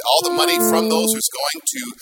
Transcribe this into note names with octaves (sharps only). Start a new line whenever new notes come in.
F4
A3